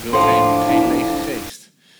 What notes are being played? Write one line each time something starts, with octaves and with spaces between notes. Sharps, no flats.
A2 F3 D4 C6
E4 F5